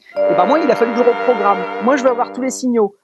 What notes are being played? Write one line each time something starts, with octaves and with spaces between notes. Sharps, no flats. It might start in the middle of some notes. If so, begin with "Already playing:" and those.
G2 A#4 D5 F5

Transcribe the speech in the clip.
Et ben moi, il a fallu que je reprogramme. Moi, je veux avoir tous les signaux.